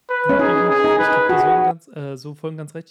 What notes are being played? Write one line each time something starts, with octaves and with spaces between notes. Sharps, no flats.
B4
C#4
D#4 G#4
G#4
D#4
B4
F#4 G#4